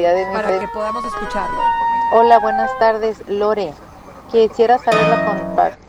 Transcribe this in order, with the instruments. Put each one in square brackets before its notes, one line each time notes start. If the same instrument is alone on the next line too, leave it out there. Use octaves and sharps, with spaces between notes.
[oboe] B5
A4
A#4
C#6
G#4
B4
A#5
G#5
G5
C5
[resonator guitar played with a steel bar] F#2 E3 D#5